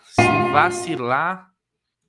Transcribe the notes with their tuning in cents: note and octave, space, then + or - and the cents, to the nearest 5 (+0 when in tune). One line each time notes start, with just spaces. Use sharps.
F4 +25